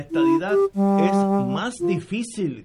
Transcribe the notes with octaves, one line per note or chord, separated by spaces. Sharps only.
E4
G4
G3
F4